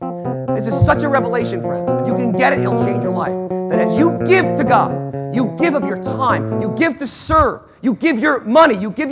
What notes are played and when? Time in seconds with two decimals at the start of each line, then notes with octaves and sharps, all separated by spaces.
0.02 F3 C4
0.25 C3 B3
0.48 C3 C4
0.71 F3 C#4
0.96 A#2
1.19 F3
1.41 A#2
1.64 F3
1.87 B2 C4
2.11 F#3
2.34 F#3
2.57 B2
2.72 A#3
2.81 A#2 B3
3.04 F#3
3.27 F#3
3.50 F#3
3.73 F3 A3
3.97 A#2
4.21 A#2
4.43 F3
4.67 C#3 B3
4.90 C#3
5.13 C#3
5.36 E3
5.60 F#3 C4
5.82 F#3 C#4
6.06 A2 C4
6.29 A2 C#4
6.52 B2 A3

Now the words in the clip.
This is such a revelation, friends. If you can get it, it'll change your life. That as you give to God, you give of your time, you give to serve, you give your money, you give